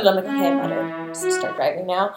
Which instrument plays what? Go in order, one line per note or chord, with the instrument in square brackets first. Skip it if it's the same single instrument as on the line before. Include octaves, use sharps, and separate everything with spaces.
[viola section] C#4
E3
F#4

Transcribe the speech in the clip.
and I'm like, okay, I'm better just start driving now.